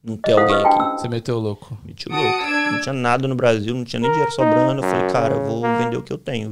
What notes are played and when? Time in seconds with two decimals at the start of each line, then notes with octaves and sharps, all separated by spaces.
0.24 D#5
0.37 E4 A4 C5 F5 F#5 D#6
0.50 G4 B4 D#5
0.64 D4 F#4 G5 A5
0.79 C#4 E6
2.14 F#4 A5 D#6 C#7 D7
2.43 D4 E6 G#6 D7
4.03 A#4
4.40 D#4
4.81 F#2
5.15 C#3
5.62 A#3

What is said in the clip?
não ter alguém aqui. Você meteu o louco. Meti o louco. Eu não tinha nada no Brasil, não tinha nem dinheiro sobrando. Eu falei, cara, vou vender o que eu tenho.